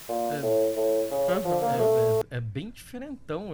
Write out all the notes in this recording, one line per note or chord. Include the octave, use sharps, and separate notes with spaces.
A#2
A2
A2
C#3
F3
A#3
A3